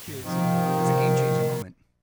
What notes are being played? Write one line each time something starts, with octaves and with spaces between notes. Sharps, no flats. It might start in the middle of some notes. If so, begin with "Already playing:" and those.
C3 D#3 F3